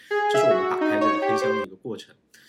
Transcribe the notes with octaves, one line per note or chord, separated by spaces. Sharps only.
G#4
E5
F#4
D#4
C#5
G4
C5